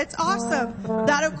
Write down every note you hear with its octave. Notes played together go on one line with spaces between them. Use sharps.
F#3
G3 A#3
G3
F#3 A3